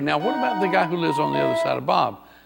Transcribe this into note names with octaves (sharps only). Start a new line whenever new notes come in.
D#4 F#5
B5
A#5
E4 E5